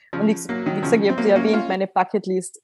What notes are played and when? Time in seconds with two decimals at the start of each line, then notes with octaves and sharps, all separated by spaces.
0.13 C#3 F3
0.49 F#3 A#3
0.66 D#3 F#3
0.83 C#3 F3
1.09 C4
1.18 F#3 A#3
1.36 A#3 C#4
1.53 C#4 F4